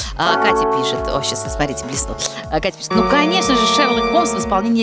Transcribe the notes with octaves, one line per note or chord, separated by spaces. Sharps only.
A3 C#4 F#4 A4
F#3 A3 A#3 D6